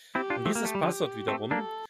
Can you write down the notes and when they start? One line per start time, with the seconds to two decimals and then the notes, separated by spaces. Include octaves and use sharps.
0.15 C4 E4 G4
0.30 D4 F4
0.46 F3 A3
0.55 A#3
0.61 A3 G4
0.75 G3
0.83 D3 F3
1.28 A3 C4
1.51 A#3 D4 A4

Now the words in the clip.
Und dieses Passwort wiederum